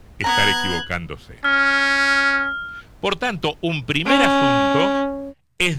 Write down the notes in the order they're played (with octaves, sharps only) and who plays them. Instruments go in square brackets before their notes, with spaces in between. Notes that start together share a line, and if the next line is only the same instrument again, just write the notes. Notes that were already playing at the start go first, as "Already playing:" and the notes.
[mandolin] B3 C#4 A#5 [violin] F#6 G#6
[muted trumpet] C#4 [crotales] F6
[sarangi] C#4